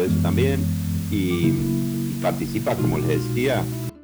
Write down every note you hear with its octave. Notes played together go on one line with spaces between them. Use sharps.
F#2 E3 G#3 B3
C#3 F#3 A#3 E4
B2 G#3 D#4 F#4